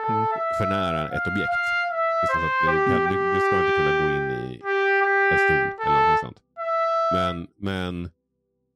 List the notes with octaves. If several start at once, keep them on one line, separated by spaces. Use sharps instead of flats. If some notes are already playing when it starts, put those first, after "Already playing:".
Already playing: A4
E5
F5
F5
E5
C5
G4
G4
G4
G4
A4
E5